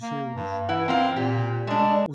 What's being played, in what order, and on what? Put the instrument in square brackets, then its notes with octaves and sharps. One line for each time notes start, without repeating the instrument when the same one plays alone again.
[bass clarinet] A#3
G2
[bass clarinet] E3 [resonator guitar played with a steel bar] E4 F#5
[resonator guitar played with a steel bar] A#3 F4 F5 [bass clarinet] C4
[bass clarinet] A#2 [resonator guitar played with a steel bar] G4
[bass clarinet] G#3 [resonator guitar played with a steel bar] A3 D4